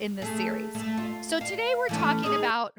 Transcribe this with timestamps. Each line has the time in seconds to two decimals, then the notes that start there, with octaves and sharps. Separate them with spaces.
0.22 A3 G#4
0.75 A3
0.97 F4
1.41 F5
1.89 E3 A3 C#4
2.23 D#4 G#4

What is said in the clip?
in this series. So, today we're talking about